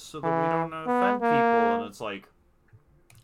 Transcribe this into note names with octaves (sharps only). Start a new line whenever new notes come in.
E3
B3
A#3